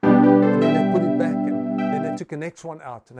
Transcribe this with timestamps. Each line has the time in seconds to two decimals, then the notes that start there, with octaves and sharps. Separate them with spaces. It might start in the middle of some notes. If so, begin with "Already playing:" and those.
0.03 B2 G3 B3 D4 G4
0.23 G4 B4
0.42 A4 C5
0.62 E5 G5
1.78 E5 G5